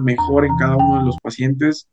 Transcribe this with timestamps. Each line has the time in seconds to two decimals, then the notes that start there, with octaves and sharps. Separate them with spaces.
0.18 E2 A#5
0.49 E3 A#5
0.79 E2 G5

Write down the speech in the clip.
mejor en cada uno de los pacientes.